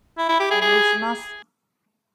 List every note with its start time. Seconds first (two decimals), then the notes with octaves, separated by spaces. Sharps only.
0.18 E4
0.29 E4
0.40 G4
0.51 G#4
0.62 G#4